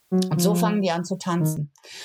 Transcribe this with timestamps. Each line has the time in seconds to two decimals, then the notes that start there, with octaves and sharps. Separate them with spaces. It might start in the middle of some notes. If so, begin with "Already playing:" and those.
0.12 F#3
0.37 F3
1.40 D#3